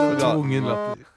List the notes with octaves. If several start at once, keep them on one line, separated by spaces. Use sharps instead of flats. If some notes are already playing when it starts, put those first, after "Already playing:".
Already playing: D4
G#2
G#2
G#3